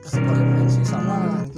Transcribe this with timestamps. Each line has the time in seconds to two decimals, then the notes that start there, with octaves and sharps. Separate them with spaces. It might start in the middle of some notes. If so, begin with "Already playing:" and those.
0.13 B2 D#3 G3 C#4 A#4
0.85 F3 G#3